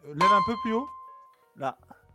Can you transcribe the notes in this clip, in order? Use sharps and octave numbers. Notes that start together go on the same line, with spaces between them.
C6